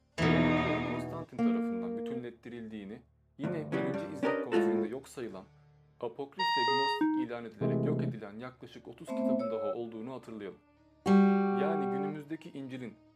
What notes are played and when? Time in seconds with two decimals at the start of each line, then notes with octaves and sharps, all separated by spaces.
0.18 E2 B2 E3 A#3 D#4
1.39 A#3
3.44 D2 G2
3.72 C#3 E3 F#3 G3
3.94 G2 G3
4.23 C#4 D4 G4 A#4 B4 D#5
4.52 A2 G#3 F4 F#4 A4
6.40 A#5
6.68 G#4
7.01 D#4
7.61 C3 E3 G#3 A3
9.07 A3 B3 C4 C5 E5
9.39 C#5 E6
11.06 G3 F#4